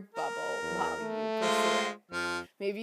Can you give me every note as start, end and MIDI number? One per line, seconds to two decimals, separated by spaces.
0.14 1.29 70
0.62 0.93 40
1.00 1.88 57
1.42 1.91 56
1.42 1.91 65
1.42 1.91 72
2.12 2.41 41
2.12 2.39 53
2.12 2.39 89